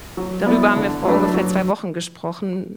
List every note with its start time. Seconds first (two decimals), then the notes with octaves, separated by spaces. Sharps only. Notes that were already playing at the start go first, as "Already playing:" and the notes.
0.17 F#3
0.46 B3 E4 D5
0.76 D3
1.05 F#3 A3 D4 B4
1.34 F#3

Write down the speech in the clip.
Darüber haben wir vor ungefähr zwei Wochen gesprochen.